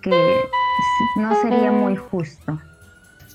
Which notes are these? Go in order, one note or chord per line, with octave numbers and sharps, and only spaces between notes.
C5
B5
G#4
B3